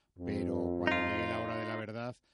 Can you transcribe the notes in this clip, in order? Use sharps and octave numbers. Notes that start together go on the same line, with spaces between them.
F2
D#4 F4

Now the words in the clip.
pero cuando llegue la hora de la verdad,